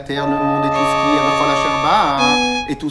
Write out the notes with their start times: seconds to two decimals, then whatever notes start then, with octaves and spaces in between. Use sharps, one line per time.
0.18 C#3 D#5 A5
0.73 C#5 D6
2.18 B3 G#5